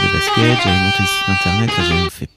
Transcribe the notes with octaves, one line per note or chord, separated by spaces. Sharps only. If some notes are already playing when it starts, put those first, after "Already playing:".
Already playing: G4
G#4
G4
D#4
G4
F4
G4
G#4
F4
G4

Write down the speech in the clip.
de basket, j'avais monté le site internet, enfin, j'avais fait